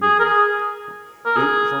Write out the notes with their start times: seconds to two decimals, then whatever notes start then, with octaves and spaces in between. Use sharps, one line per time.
0.02 G#4
0.20 A#4
0.24 G#4
1.25 A#4
1.37 G#4